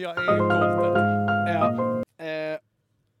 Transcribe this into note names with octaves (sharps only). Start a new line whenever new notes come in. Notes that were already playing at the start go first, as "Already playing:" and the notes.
F6
G#2 F3 G#3 D#5 D#6
C5 C6
F5 F6
D#5 D#6
C5 C6
G#2 G#3 F5 F6
F5 F6
A#2 A#3 D#5 D#6
C5 C6